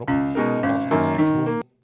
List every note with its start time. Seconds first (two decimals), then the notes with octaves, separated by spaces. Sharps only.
0.08 C#2 C#4
0.35 B2 G#3 D#4 A#4
0.63 G#1 C#4
0.91 F#2 D#3 A#3
1.18 D#3 D#4
1.46 A#3